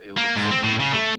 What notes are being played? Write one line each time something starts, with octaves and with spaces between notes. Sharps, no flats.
A#3
G#2
C4
A2
C#3
A3